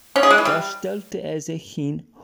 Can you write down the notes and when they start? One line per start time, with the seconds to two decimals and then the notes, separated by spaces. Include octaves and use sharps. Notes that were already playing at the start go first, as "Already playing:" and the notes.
0.16 C#4
0.23 G#4
0.30 G#3
0.38 E3
0.45 G3